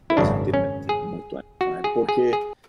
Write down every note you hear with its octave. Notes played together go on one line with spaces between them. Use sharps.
E4
G#1 F#2 C#3 D4
C#4
G#4
F#4
G#4
G#4
G#4